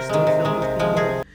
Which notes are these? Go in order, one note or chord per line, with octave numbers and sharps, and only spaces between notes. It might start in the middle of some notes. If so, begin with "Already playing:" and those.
Already playing: C3 A#4
D#3 G#3
C3
D#3 G#3
C3
F3 G#3
C3 G#4